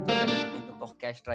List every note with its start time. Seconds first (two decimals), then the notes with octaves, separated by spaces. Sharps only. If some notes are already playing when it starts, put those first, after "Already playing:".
Already playing: D3 F#3 G3 D4 F#4 G4
0.08 A3 A#3 A4
0.28 A#3 D4 A#4